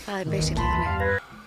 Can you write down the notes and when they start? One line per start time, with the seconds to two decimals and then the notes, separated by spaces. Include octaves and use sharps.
0.24 D#3
0.38 A1 E2
0.57 C2 A#2 A5 B5 C6
0.72 E2 E3
0.86 G2 F5
1.00 B4 G#6 A#6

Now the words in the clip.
Það er basically þannig.